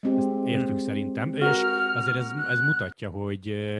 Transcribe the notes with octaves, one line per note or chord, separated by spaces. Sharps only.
G#3 C4 G4
F#4 A#4 F6
F#6